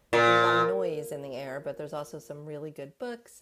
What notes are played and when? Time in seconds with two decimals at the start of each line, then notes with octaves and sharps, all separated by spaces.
0.13 A#2